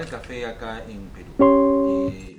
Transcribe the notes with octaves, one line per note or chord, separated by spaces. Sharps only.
C#4 G4 C#5 C6